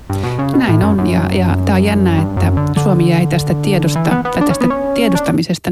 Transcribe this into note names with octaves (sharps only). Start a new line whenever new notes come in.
G2
B2
C#3
B2
A2
F#2
F#2
G2
F#2
D3
D3
E3
B3
B3
D4
C#4
B3
C#4
D4